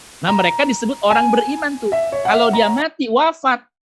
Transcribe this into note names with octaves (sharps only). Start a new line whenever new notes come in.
A#5
G#5
E5
C#5
F#5
E5
A#5